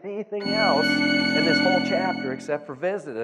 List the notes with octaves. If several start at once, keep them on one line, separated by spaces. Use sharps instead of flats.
F1 D4 F#6 C#7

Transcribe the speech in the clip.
anything else in this whole chapter except for visited.